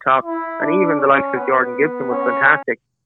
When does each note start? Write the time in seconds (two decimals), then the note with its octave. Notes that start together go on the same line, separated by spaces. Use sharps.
0.24 E4
0.61 D4
0.99 C#4
1.36 B3
2.11 C#4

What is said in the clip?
top, and even the likes of Jordan Gibson was fantastic.